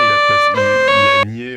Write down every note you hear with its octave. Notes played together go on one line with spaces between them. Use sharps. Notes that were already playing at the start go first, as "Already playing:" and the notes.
Already playing: D5
C5
C#5